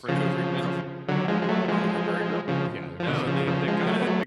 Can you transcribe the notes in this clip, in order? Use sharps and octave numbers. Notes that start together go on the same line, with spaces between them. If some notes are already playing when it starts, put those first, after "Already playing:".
C#3 F3
D3 F#3
F3 G#3
G#3
F#3 A3
F3 G#3
C#3 F3
F3
B2 D3
C#3 F3
C#3 F3
F3 G#3
F#3 A3
B3
F#3 A3